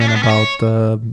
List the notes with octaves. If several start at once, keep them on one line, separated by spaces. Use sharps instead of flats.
C#4
D4
B3
C#4
C#5